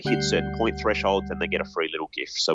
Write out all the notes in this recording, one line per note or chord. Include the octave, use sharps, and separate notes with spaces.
D2 G3 F#5 G6 C7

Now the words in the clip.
hit certain point thresholds, then they get a free little gift. So